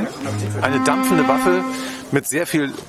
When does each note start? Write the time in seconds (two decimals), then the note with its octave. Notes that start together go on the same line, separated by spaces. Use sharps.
0.23 G#2
0.66 C4 C5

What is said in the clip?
Eine dampfende Waffel mit sehr viel